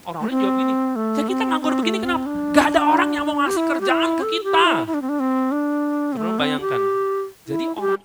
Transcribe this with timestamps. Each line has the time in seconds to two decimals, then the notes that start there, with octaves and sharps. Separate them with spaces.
0.21 A3
0.30 C4
0.96 A3
1.29 C4
1.61 C4
1.83 A3
2.04 C4
2.26 D4
3.47 G4
3.57 E4
3.81 G4
3.89 E4
4.22 A4
4.44 G4
4.65 E4
4.87 E4
4.94 D4
5.02 C4
5.09 D4
5.20 C4
5.52 D4
6.13 C4
6.17 A3
6.39 C4
6.60 G4
7.47 E4
7.76 E4
7.81 G4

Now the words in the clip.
orang-orang jawab gini, ya kita nganggur begini kenapa? Gak ada orang yang mau ngasih kerjaan ke kita. Teman-teman bayangkan, jadi orang